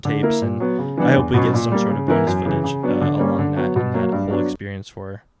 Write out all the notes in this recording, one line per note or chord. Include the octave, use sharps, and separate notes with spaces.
D3
A#3 E4 A#4
A#2
F#3 B3
C#3
E3 G3 B3 D4
E2
B2 F#3 C#4
A#2
G3 A#3
C#3
E3 B3 E4 A#4
F#2
C#3 E3
C#3
F#3 B3 D4
D3
G3 A#3 C#4
D3
F#3 B3
B2
F#3 A#3
G2
F#3 B3 D4